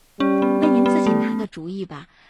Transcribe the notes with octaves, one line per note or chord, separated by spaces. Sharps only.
G3 C#4
B3
B3
B3
A3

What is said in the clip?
那您自己拿个主意吧。